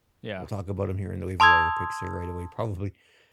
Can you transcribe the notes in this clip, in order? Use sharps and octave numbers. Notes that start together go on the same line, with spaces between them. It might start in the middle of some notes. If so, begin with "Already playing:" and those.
A5 C6 D#6 E6 G#6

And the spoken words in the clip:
yeah, We'll talk about them here in the waiver wire picks here right away. Probably